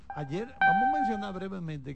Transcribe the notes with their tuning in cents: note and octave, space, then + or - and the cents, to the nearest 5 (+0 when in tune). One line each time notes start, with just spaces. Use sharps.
G5 +20
G5 -15